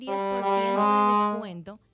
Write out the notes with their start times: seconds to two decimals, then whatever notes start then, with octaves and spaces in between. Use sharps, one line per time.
0.08 G3
0.43 G3
0.77 G#3